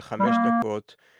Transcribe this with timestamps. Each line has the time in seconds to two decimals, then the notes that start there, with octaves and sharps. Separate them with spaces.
0.20 G3
0.26 A#3